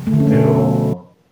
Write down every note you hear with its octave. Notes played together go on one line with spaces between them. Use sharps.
A3
D3
C#4
A3
B2